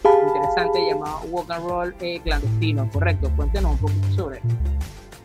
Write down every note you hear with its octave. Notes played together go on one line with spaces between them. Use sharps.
G4 G#4 F5 A5 B5
G1
A2
F#2
D2
A1
A#1
G2
A#2
C#2